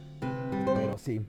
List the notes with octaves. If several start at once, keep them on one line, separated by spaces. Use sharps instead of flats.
C3 B4
G3
C5
D5